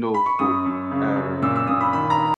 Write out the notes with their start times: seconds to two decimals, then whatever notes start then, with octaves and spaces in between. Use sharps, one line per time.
0.14 B5
0.26 C#6
0.39 F#2 D#6
0.66 F#2
0.91 C#3
1.16 F#2
1.42 A#2 E6
1.56 E6
1.67 A#2 D#6
1.81 B5
1.93 D#3 B5
2.10 A#5